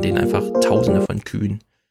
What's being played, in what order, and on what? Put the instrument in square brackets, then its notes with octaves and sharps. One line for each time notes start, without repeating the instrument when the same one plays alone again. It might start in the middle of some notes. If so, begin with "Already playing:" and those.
Already playing: [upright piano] G3 [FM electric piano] F4
[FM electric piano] F4
[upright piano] A#3
[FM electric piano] G#4
[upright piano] A#3 [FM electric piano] C5
[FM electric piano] C5
[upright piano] G3